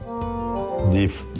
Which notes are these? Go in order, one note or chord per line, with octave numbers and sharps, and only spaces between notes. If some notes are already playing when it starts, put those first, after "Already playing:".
A#3
G3
F3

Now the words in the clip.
de